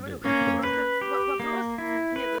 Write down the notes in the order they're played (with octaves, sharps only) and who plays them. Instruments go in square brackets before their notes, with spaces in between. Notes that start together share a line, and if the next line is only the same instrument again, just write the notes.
[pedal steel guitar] A#3 [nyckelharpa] C#4
[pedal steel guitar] B4
G4
A#3
E4
B4